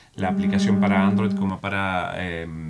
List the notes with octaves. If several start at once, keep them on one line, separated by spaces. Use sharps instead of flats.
G3 G#3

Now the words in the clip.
la aplicación para Android como para, eh,